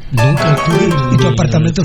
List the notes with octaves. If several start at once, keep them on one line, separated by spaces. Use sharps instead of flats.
D5 G#5 A5
F#3 G#3 A3 C4
C#5 D#5
A3 G4 D5
C4
G4 A4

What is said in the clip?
nunca tuve. Y tu apartamento